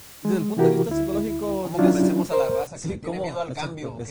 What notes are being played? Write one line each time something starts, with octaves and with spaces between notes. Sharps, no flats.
G#3
C3 E3 E4 F#4 G4 A#4
D2 E4
F#3 C#4 D4 E4 F4
A#4 C5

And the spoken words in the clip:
Y desde el punto de vista psicológico... ¿Cómo convencemos a la raza que tiene miedo al cambio?